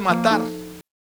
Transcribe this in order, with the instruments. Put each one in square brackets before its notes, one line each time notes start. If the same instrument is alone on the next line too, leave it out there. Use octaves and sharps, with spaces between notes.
[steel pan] F3 [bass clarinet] A#3
[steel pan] D#4 A4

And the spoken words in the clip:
matar